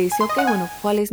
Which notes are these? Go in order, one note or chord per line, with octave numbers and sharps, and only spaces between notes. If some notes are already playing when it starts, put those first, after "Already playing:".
G#5
C6
D#5
F#5
G#5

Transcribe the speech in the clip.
dice, ok, bueno, ¿cuál es